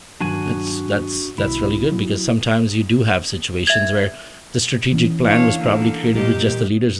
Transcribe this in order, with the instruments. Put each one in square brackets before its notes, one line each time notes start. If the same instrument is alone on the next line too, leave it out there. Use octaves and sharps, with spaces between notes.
[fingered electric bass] G2 D#3 F#3 [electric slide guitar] D4 F#4 G#5
[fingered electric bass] B1 B2 D3 [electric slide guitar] E4
[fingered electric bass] F#3 C#4
[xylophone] E5 G#6
[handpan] E3 C#4
[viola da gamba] D4 C#5 [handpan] E4 F5
[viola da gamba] D3 A#3
[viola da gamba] A#2 G4 D#5 [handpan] G3 A#3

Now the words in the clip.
That's that's that's really good because sometimes you do have situations where the strategic plan was probably created with just the leaders